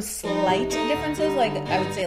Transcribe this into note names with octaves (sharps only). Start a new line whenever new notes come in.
F3 D#4
C3
A3 D#4
D2
G3 D#4
D3
G2 D#4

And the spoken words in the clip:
slight differences, like I would say,